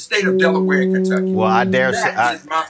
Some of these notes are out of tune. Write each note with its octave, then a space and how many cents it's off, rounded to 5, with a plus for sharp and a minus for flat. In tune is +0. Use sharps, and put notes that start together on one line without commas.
F#3 +25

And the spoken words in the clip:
state of Delaware and Kentucky? Well, I dare that say I, my